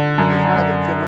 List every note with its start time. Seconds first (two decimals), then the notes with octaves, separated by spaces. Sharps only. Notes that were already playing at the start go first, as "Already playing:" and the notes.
Already playing: D3
0.18 F#2
0.56 F#2